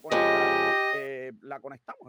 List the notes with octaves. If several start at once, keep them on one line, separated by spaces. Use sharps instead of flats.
F2 C#3 G#3 G4 D#5